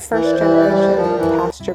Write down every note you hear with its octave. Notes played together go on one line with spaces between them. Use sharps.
E3 A#4
D5
C5
E3
E5
D5
G3
D5
C5
F3 A#4
E3